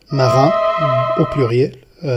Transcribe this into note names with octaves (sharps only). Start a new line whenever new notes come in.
D#5 E5 C6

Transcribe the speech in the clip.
marins au pluriel